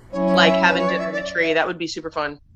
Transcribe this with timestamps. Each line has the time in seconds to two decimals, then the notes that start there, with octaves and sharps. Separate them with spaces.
0.12 F#3 C#4 E4 C#5
0.26 C#5
0.42 E5
0.68 B4
0.78 C#5
0.88 D5
0.99 E5
1.12 D5
1.42 E5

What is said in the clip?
Like having dinner in a tree, that would be super fun.